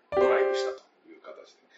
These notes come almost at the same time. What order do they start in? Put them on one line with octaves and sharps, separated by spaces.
D5 G4 C5